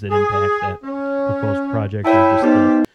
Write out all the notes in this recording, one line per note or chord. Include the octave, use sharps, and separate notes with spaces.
G#4
C#4
E4 C#5 G5 A5
B3 D#4 G4 C5